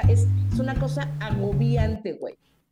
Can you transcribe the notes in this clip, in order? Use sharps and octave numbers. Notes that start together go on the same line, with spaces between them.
G2 B3
A#2 A#3
D3
B2 G3
C#3
F2 D#3